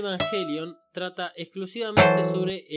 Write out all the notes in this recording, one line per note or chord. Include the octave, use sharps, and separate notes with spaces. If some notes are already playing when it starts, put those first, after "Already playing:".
E5
E3 F#3 A4 C5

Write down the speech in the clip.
Evangelion trata exclusivamente sobre